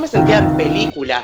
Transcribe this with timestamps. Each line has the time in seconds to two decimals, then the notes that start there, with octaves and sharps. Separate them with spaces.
0.15 C#2 C3 D#3